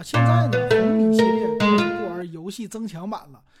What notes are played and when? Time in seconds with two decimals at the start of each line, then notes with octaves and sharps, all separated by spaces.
0.14 A#2
0.53 B3
0.71 A3
1.19 A#4
1.60 G#3
1.78 F4